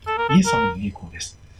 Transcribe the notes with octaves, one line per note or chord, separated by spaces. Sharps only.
A4
A#4
A4
A#4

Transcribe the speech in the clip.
イエス様の栄光です。